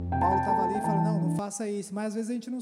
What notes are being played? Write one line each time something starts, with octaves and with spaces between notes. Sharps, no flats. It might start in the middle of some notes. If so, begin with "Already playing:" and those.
Already playing: F2
C3 G5
A5
G5
A3 A5
G5
E3 A5
D4